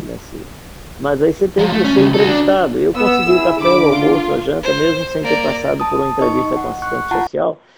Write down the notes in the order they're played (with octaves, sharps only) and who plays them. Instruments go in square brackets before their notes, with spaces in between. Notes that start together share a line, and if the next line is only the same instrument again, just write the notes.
[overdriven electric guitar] F3 F#3
A3
C#4
D2 C#3
F#4 A4
D4
[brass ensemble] B3 [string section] E6
[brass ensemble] E4 G#4
[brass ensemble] D3 [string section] B5 D6
[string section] F4
[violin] C5
A#3 D5
[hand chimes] A5 D#6
D#4 D#5 C#6
F#5
C#6 F#6
F4 F#5 A5 A#5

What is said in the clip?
nesse. Mas aí você tem que ser entrevistado. Eu consegui o café, o almoço, a janta, mesmo sem ter passado por uma entrevista com assistente social,